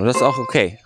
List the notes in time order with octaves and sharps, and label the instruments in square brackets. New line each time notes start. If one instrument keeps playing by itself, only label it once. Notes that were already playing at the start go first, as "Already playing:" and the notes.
[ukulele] C5